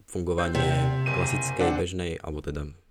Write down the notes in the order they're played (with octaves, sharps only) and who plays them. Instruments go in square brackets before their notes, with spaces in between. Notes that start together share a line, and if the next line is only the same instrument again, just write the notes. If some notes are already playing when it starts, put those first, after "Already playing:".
[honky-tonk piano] C4 G6
[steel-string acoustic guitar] C3
[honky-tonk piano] F#1 D#7
C4 D4 F#5